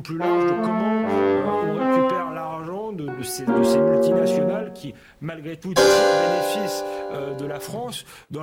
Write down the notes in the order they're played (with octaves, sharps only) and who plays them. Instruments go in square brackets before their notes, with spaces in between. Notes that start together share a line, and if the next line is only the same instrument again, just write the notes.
[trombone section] F3
A3
G2
G#3
C4
[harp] F#4
A#3 C#4 F4 G4
F#3
[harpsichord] D4 G4 B4 C5 F5 G#5